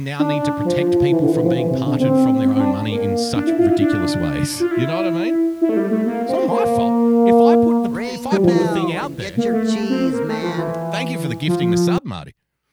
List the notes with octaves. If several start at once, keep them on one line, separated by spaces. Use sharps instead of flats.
D4
F3
E3
D3
E3
F3
E3
C3
D3
C4
C4
C4
D4
A#3
D4
E4
F4
E4
D4
F4
E4
E4
A3
G3
A3
A#3
C4
A#3
G3
F3
E3
E3
A#3
A3
A3
C4
A#3
A3
F3
E3
F3